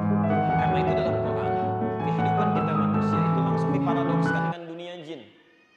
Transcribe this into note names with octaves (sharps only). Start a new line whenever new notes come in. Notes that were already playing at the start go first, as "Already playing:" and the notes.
Already playing: G#2 E3 C6
G#3
E5
D#3 F#5
E2 F#5
G#5
F#3
F#3 E5
A2
A3
F#3 F#5
A2
A3
E3 G#5
A2 F#5
G#3 D#6
D#3 E6
G#2 D#6
A3 E6
E3 E6
C3
A3
C#3
A3
E3
E3 F#6